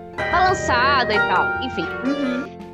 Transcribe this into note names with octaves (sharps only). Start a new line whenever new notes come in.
E2 B2 G3 D#5 G5 B5
A#4 G5 A#5
G3 F#4
C#5 D5